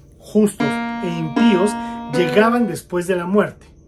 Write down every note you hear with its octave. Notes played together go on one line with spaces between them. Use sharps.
A#3
A#3
B3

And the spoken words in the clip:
justos e impíos, llegaban después de la muerte.